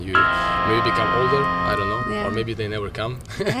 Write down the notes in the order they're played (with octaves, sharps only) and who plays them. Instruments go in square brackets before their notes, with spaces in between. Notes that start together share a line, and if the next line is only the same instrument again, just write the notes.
[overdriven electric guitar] F2 E4 [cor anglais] C5 [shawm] D#5 [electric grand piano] E6 F6 G#6